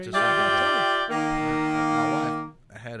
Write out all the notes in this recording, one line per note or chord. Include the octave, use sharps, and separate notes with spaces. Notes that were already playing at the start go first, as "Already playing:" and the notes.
F4 G4 D5 E5 G5
D#3 A#3